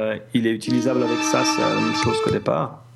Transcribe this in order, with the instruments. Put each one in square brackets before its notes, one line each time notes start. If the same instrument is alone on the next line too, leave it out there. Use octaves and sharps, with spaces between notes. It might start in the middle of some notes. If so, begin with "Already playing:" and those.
[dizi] D#4
[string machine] A5 D6 E6
[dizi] A4